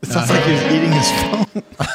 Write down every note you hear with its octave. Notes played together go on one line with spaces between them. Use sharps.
D#3 G3 B3 A#4
A3 C#4
E2 A#5